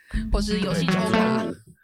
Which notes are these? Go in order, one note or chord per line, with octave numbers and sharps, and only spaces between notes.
A3
G#3
F#3
E3
F#3
A3